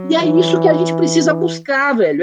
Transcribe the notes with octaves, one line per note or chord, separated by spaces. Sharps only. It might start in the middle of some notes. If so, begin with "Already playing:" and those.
Already playing: F#3
E3